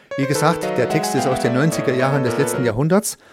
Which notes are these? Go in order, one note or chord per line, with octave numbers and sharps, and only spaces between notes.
C#5
C5
D#3 A4 B4
F#3 D#5 F5
G#3 E5 F#5
F#5 G#5
B3 F5 G5
E5 F#5
A3 D5 E5
A2 C#5 D#5
B3 C#5 D#5
A4
A#2 A#4
A4 B4
F#3 A#4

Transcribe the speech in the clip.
wie gesagt, der Text ist aus den 90er Jahren des letzten Jahrhunderts.